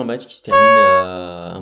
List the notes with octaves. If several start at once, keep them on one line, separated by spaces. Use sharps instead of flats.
C#5